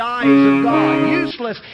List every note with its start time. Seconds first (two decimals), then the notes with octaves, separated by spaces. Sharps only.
0.22 C#3 C#4
0.70 C#3 D#4